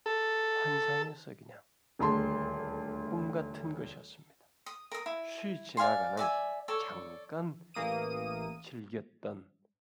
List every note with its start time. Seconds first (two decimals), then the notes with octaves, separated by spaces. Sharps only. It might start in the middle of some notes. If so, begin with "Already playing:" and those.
0.06 A4
1.99 D#1 D2 G#4 A5 C6
4.66 D#6
4.92 A#4 D#6
5.06 E4
5.77 D5 F5 G#5 C6
6.17 D5 E5 G#5
6.68 A4 C#5 D5
7.74 A1 E3 A#3 D#6 D#7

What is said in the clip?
환상이었어요, 그냥. 꿈 같은 것이었습니다. 쉬 지나가는 잠깐 즐겼던